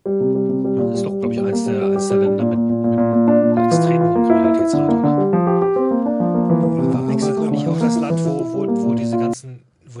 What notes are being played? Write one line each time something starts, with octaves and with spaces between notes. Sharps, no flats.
G3
C3
G3
C3
G3
A#2
G3
G3
A#2
G3
A#3
G3
G3
G4
G3
D4
A#2
A#2
A#2
A#2
A#2
A#2
D4
A#2
F4
E3
F4
F4
A#3
E4
E4
E4
D3
A#3
D3
G3
F3
G4
G4
C4
A#3
D4
F3
A#3
E3
E3
C3
C3
A3
G4
A3
D3
E3
A#3
E4
E3
E4
E4
G3
A#3
A#2
A#2
F4